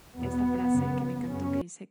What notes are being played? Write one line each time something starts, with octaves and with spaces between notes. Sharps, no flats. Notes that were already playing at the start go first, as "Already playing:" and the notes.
E2 B2 B3
F#2 C#3
F#2 C#3 C#4